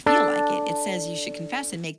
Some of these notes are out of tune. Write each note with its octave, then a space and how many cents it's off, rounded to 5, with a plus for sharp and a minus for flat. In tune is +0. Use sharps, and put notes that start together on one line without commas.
D4 +0 A4 +0